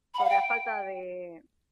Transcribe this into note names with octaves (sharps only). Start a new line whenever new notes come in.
B5
F#5
F5
G5